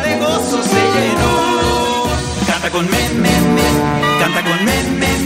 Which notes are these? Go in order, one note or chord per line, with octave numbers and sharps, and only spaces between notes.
B3
G4
G#3 F4
A#2
D3 F3 G#3 A3